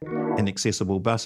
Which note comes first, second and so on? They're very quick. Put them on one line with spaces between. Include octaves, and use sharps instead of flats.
D#3 F#4 A#3 D4 E4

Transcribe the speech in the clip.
an accessible bus.